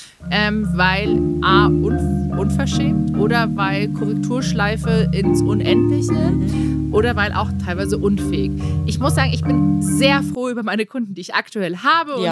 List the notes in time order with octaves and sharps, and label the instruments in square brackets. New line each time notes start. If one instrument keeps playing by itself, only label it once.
[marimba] D2 D3 F3
D2 D3 F3
D#2 D#3 A3 D4 F4
D#2 D#3 A3 D4 F4
D#2 D3 G3
D#2 D3 G3
C3 D#3 G3 A#3 D#4
C3 D#3 G3 A#3 D#4
D3 G3 D4
D3 G3 D4
D2 D3 F3
D2 D3 F3
A2 A3 D4 F4
A2 A3 D4 F4
D2 D3 A3 C4 D#4
D2 D3 A3 C4 D#4
F2 C3 G3
F2 C3 G3
D2 D3 G3 D4 G4
D2 D3 G3 D4 G4
F2 C3 D#3
F2 C3 D#3
D#3 G3 D4
D#3 G3 D4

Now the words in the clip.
ähm, weil A, unf unverschämt oder weil Korrekturschleife ins Unendliche Mhm. Oder weil auch teilweise unfähig. Ich muss sagen, ich bin sehr froh über meine Kunden, die ich aktuell habe Ja,